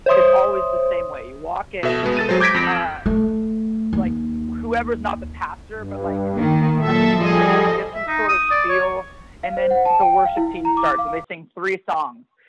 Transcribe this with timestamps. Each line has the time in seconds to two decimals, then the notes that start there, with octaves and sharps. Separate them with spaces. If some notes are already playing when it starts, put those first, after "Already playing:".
0.06 C5 C#5 E5 C6 D#6
1.83 B2 A4 E5
2.03 B2 G#3 B3
2.17 A4 A6 D#7
2.29 F#3 G#3 C5
2.40 D6 G6 G#6 A#6 B6 D7
2.54 F2 A#6 B6
3.06 A3
3.93 D#2
5.74 G2
6.33 D#3 A#3
6.78 A#2 F#3 A4 E5
7.17 F3 G3 G#4 A4 D#5
7.94 E5
8.08 D#4
8.28 D#6
8.51 D5
8.69 C#5
9.43 F5
9.57 C5
9.71 F#5
9.85 A5
10.00 G5
10.25 F5
10.37 E4
10.65 A#5
10.77 D6
10.98 F5